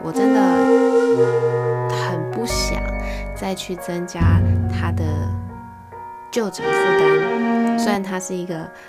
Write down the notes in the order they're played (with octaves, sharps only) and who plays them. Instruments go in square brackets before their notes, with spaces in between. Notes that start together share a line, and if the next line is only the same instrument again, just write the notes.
[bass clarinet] C4 [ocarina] A#4
[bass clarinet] B2
[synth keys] G1 D5 C#7
[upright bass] A#1 F#2
[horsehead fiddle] G4 A#4
A#3